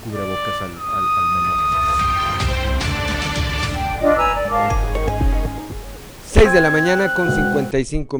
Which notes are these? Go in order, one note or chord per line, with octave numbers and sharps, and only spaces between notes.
D5
D#6
G5
D4 F4 D5 D#5
B4 G#5 A#5 E6
D5
A#4 F5 A5 D6
C4 G#6
F#6
E1 F#4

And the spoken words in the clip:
cubrebocas al, al, menor. 6 de la mañana con 55